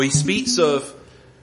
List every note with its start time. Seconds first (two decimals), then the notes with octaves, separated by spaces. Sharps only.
0.14 D3
0.25 C#4
0.36 C4
0.47 B3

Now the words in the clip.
he speaks of